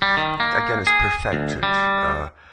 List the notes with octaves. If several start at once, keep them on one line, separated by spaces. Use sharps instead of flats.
G3
D#3
A#3
G#4
D2
G3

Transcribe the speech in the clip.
Again, it's perfected. Uh,